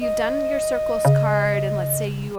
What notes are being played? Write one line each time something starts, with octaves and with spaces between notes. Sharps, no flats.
D#5
C#3